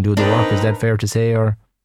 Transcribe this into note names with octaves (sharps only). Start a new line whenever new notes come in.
C4 D4 D#4 A#4 B4 A#5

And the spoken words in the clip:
do the work. Is that fair to say, or?